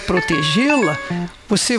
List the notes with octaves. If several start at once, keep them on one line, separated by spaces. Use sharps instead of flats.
A4
C#5
A5
C#5
F3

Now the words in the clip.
protegê-la, você